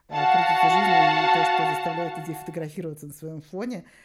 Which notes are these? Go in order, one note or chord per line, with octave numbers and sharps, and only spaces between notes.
F#4 F5 F#5 A5